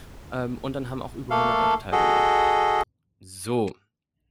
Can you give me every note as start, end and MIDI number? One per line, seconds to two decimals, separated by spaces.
1.30 1.74 57
1.30 1.74 58
1.30 1.74 69
1.30 1.74 77
1.92 2.82 66
1.92 2.82 68
1.92 2.82 69
1.92 2.82 75